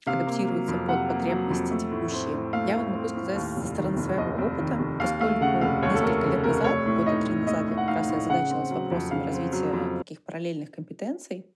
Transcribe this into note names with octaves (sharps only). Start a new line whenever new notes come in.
C3 F5
A#3
F#3
F2
C3 F#5
A#3
F#3
F2
A3
A2
C4
A2
A3 F5
A2
C4
A2
D#2
F1
D#3
F1
D#2 D#5
F1
D#3
F1
D#2 F5
A3 F5
C#3 F#5
F1 F5
D#2 C#5
A4
A3 A#4
C#3
F1 A#4
A3 C#5
A2
D#4 D#5
A2
A3 D#5
A2
F#5
D#4 F5
A2
C#3 F#5
C4
F#3
F2
C#3 F5
C4
F#3
F2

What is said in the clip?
адаптируются под потребности текущие. Я вот могу сказать со стороны своего опыта, поскольку несколько лет назад, года три назад, я как раз и озадачилась вопросами развития таких параллельных компетенций.